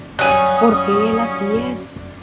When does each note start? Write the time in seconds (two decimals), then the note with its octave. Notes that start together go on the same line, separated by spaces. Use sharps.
0.19 F#3 G3 C#4 F5 G#5 D#6 F#6